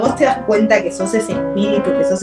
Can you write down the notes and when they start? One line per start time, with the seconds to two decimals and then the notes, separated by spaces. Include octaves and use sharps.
0.05 C#2 C3 F3 F4
0.20 F4
0.36 C4
0.52 C#4
1.00 E4
1.15 E4
1.31 C#2 C#3 E3 C#4
1.63 C#4
1.73 C4
1.84 C#4
1.94 C#4